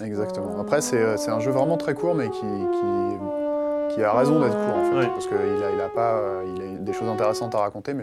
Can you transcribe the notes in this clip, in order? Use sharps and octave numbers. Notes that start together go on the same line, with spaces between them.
F#3
G#3
B3
D4
G#4
F#4
F4
D4
B3
G#3
F4
F#4
G#4
F#4
F#4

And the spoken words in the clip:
Exactement. Après, c'est euh, c'est un jeu vraiment très court, mais qui, qui, qui a raison d'être court en fait, Ouais. parce qu'il a, il a pas, euh, il a des choses intéressantes à raconter, mais